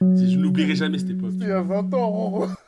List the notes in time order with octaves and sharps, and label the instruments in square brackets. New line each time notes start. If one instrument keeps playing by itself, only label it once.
[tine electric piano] F#3